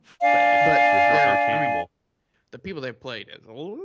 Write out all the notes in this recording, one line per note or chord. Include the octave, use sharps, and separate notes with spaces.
D4 D5 F5 G#5